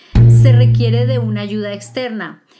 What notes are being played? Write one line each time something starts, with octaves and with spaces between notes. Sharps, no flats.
A#2 A3